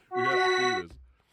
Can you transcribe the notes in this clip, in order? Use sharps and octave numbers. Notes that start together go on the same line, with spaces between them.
F#4 B6